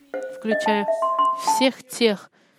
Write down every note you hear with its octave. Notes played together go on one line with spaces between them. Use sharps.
C5
D#5
A5
E5
C6
C6
A5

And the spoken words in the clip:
включая всех тех,